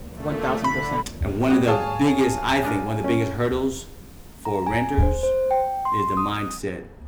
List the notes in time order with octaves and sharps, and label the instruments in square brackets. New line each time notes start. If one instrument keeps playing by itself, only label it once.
[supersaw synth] A#2 A3
[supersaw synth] D3 [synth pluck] B5
[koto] G3 D#4 F#4
[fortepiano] G#4 [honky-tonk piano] C#5 F5 A5 [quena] G#5
[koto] G#3 D4 A#4
[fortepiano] C#4
[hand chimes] A#5
G#5
C5
C5
G5
C6
D#6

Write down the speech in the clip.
1000%. And one of the biggest, I think, one of the biggest hurdles for renters is the mindset